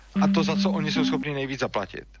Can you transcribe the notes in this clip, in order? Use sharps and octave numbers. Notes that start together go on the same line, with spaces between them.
G3
G3
C4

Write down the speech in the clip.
a to, za co oni jsou schopni nejvíc zaplatit.